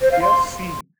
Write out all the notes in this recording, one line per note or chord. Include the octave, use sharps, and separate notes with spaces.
C5
F5
C6